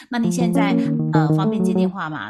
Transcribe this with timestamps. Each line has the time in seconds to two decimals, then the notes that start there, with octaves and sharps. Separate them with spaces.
0.24 F3
0.40 F3
0.55 C#4
0.70 A#3
0.85 D#3
0.99 D#3
1.15 D#3
1.29 D#3
1.44 A3
1.60 F#3
1.76 F#3